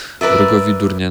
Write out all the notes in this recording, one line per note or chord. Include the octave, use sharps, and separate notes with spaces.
A#4 B4 D5 E5